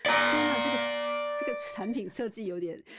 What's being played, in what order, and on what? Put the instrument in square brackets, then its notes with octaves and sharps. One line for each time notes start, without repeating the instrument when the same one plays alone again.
[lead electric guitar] D5 A#5